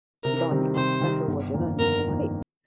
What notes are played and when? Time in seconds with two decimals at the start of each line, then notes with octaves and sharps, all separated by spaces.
0.23 C3 A#4
0.50 D#3 G3 C4 G4
0.75 C3 C5
1.01 D#3 G3 C4 G4
1.27 G1
1.54 F2 D#3 A#3
1.79 G1 A#4
2.06 F2 D#3 A#3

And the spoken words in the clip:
提到你嘛，但是我觉得你不配。